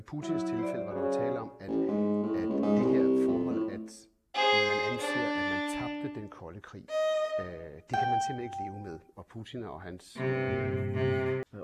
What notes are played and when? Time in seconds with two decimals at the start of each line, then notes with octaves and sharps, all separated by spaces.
0.22 F#3 E4
0.58 C5 D5
0.91 C#3 F#4
1.67 A1
1.88 G#2
2.23 A2
2.49 C#2
2.63 G#2
2.79 C2
3.28 F2
3.50 A2
4.34 G#4 C5
4.99 D4
6.89 D#5
7.93 G5
10.16 C3
10.47 G2 A#2
10.94 C3